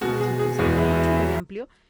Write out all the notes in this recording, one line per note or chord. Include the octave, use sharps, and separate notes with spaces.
B2 G#3 F#4
G#4
G#4
E2 E3 G#3 F#4
E4
E4
E5
F#3